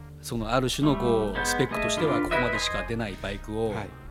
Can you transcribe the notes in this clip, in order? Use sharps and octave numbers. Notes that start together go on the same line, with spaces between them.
G3 A3
G#3 B3 C5 G6
A3 G#4 D#5 E5
D3 F4 B4 D5
E4 B4 D#5 E5
C5 D#5 G#5 D#6